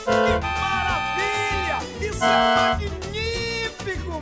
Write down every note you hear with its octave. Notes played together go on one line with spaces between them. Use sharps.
A3 B4 C5 F5
G5 A5 D#6
A#3 E5 F#5 C6 F#6